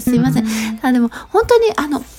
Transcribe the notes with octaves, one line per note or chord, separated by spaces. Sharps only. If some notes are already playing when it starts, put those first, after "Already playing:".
B3
E3
D#3
A3